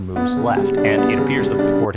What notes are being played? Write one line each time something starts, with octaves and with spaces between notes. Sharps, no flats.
B3
C#3
G3
D4
B3
C#3
G3
D4